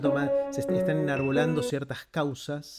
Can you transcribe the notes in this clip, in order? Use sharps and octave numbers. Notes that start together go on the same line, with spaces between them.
C#4
F#3
E7
B3